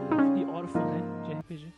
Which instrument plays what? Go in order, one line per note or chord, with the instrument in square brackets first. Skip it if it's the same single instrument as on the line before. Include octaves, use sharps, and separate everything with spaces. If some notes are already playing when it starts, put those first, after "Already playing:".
Already playing: [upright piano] C#3 G3 C4 F4 G#4
[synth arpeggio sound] D#4
C#4
[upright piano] G#2 F3 A#3 F4 A#4